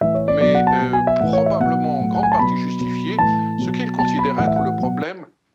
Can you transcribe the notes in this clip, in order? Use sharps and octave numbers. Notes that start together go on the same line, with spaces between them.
A2 E3 E5
C#5
D5
B2 F#3 D5
F#5
A5
B2 F#3
G#5
E5
A2 E3 F#5
C#5
E5
B2 F#3 F#5
A2 F#3
F#5
G#5
A5
B2 F#3 B5
B2 F#3
A2 E3 A5
B2 F#3
B2 F#3 A5
B5
A2 E3 F#5
E5
F#5
B2 F#3